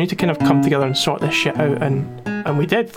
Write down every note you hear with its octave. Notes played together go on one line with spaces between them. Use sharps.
D4
C#3
F5
E4
B2
G#3
A#4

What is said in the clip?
need to kind of come together and sort this shit out, and and we did.